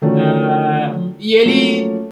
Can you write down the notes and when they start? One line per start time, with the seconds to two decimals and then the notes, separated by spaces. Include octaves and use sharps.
0.02 D3 D#3 F3 A3 C#4 F#4
1.45 F3 F#3 A3 A#3 C#4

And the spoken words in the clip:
Uh, e ele,